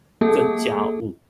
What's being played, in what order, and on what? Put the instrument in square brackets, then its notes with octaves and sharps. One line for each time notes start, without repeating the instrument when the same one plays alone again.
[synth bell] A#3 G#4 A4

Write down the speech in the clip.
跟家务？